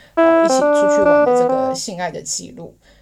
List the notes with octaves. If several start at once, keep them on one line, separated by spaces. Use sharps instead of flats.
E4
C4
D4
D4
B3
C4